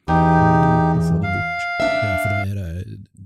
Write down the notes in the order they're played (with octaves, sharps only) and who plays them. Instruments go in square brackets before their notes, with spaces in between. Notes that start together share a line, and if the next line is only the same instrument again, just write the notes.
[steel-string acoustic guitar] E2 [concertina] D#4 G4
[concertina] F5
[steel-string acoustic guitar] D4 E5